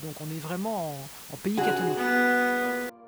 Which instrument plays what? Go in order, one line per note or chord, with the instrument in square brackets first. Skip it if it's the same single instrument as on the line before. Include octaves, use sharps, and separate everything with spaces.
[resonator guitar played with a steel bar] F#4 G#4
[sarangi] B3